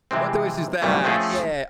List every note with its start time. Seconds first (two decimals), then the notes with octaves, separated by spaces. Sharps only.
0.11 C3 E3 G#3 C4
0.82 C2 G2 A#2 F#3 G3 A3
1.04 F3 A3 C4 C#4 G#4 A4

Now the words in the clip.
What the wish is that? Yeah.